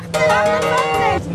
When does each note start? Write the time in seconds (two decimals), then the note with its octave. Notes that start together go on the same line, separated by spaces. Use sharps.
0.14 D#3 D#5
0.30 G#3 D#5
0.46 D#4 A#4
0.62 D#3 C#5
0.77 D#3 C#5
0.94 G#3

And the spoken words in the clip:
1848.